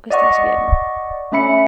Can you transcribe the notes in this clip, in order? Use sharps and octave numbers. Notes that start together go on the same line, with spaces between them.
D5 D#5 F#5 C#6
A3 C#4 E5 B5 C#7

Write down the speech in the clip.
que estáis viendo